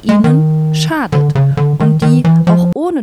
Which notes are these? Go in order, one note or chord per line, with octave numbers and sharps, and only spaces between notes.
G#3
D#3
D3
C#3
D3
D#3
D#3
E3
F3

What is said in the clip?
ihnen schadet und die auch ohne,